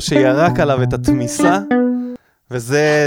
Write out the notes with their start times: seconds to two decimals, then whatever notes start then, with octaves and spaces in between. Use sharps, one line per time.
0.16 D4
0.47 B2
0.77 B2
1.08 D4
1.39 D4
1.71 B3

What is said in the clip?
שירק עליו את התמיסה, וזה